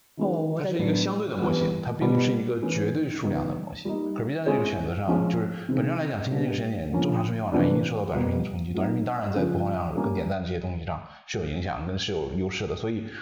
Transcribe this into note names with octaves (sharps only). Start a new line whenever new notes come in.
D#3 G#3 C#4 F#4 B4
A2 F#3 B3 D4
E3 G3 B3
B2 G3 B3
E3 A3 C#4
C#3 E3 G3 B3 D#4
G3 A#3 D#4
G#3 C4 E4 G#4 C#5
F3 G#3 C#4 F4
C3 D#3 G#3 C4 E4
B2 G3 A#3 D4 G4
D3 F3 A#3 C#4
C3 E3 A3 D4
B2 G3 A#3
F#3 A3 C4 D#4
C#3 F3 G#3 C#4 F4
G3 A#3 C#4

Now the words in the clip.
哦，它是一个相对的模型，它并不是一个绝对数量的模型。可是 B 站的这个选择上，就是本质上来讲，今天这个时间点，中长视频网站一定受到短视频的冲击。短视频当然在播放量跟点赞这些东西上是有影响，跟是有优势的，所以